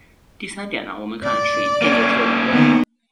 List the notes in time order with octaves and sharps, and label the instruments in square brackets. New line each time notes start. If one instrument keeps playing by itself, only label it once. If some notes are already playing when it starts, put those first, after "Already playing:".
[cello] D5
[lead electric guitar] A#3 C#4
[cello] D#3 B3